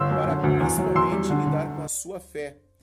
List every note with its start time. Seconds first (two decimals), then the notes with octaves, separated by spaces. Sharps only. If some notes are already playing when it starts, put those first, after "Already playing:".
Already playing: G1 C6 E6
0.11 F#2
0.27 D3
0.44 D2
0.61 E2
0.78 F#3
0.95 E2 C6 E6
1.12 G3
1.30 D3
1.47 D3